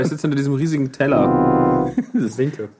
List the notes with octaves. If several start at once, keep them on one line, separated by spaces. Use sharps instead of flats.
B1 C3 D#3 B3 C4 F4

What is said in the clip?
Ich sitze hinter diesem riesigen Teller. Das ist Winke.